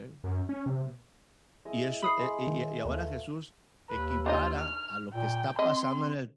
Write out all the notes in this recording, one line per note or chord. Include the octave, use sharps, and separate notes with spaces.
F#2
C#4
C3
G#3 E4 D#5
B5 D#6 C7
G#3
D#3
D#2 A3 F4 B4
D#2 B4
D4 D#4 F4 D#5
F6
A#2 G5
C4 D#5 C6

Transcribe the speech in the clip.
él. Mm. Y eso, eh, y, y, ahora Jesús equipara a lo que está pasando en el